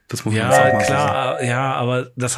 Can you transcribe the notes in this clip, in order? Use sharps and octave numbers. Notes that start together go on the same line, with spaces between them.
C5 D5 E5 F#5 A#6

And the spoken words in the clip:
Das muss man ja, auch mal klar, so sagen. Ja, aber das